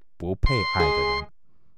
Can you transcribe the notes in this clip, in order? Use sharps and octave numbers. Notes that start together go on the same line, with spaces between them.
C6
G#3 G#4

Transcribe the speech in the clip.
不配爱的人。